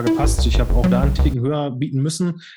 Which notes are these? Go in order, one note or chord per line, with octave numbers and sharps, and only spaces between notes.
E4
A1
C2
G#1
F#1
F#3
B1
C#2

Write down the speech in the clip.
gepasst. Ich habe auch da einen Ticken höher bieten müssen,